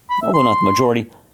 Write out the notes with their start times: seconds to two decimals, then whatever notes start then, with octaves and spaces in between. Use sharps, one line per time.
0.10 B5
0.22 E5
0.34 C6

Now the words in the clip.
although not the majority,